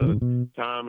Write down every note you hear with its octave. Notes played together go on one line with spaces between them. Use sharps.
C3
E3
G#2
C3
B2